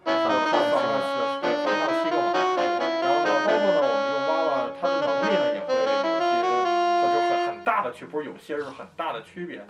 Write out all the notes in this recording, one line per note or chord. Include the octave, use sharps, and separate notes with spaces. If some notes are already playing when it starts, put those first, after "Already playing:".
B3 C#4 E4
D#4
D#4
F3 B3 D4
C#4
F3 B3 D4
G#3 C4 D#4
E4
E4
F4
C#4 D#4 F#4
C4 D4 F4
B3 C#4 E4
F4
G#3 C4 D#4
F3 B3 D4
C#4
C#4
D4
C#4
D#4
D4
C4
C#4
E4
F4
F#4
F4